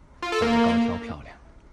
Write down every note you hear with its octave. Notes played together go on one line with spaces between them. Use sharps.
F4
A4
A#3